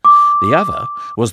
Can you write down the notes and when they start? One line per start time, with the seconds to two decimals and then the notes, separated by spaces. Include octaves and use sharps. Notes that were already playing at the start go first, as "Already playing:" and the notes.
0.05 D6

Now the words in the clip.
The other was